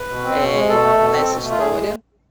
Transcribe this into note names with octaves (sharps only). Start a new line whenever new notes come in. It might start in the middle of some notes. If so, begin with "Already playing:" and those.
Already playing: B4
B2
C4
B2
G#3
B2 A4
A3
B2
C4
B2
A3
F4
A2 G#4
G#3